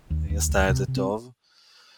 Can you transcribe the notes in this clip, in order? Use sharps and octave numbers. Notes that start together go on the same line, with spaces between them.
D#2
D#2
C#2
C3
C3
C4